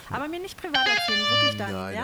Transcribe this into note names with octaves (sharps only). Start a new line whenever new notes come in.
G5
G#4
F5
D5